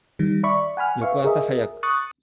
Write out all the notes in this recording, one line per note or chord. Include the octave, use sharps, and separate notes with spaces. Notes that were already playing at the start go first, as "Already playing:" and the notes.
D#3 G3
D5 E5 B5 C#6
F#5 G#5 B5 F6
B4 E5 F5 C#6
G#4 A#4 D#5 E5
C#6 D#6 F#6 A6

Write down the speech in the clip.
翌朝早く、